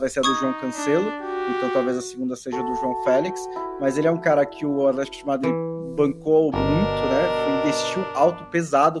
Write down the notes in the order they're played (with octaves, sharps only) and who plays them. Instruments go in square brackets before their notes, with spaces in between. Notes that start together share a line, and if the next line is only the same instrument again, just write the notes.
[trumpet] D#4 [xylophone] C#6 D#6 G#6
[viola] D4
[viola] F#4 [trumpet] G4
[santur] F#4 A4 C#6 E6
F#4 B4 G5
E4
[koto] E3
[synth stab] G1 [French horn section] B2 D#5 [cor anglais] D4 [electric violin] A#4